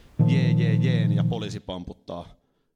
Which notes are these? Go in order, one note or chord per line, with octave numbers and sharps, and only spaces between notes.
A#2 D#3 F3